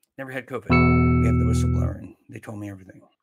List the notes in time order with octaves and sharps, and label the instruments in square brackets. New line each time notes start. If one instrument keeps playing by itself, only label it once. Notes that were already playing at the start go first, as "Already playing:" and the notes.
[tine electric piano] E2 B2 E6 C#7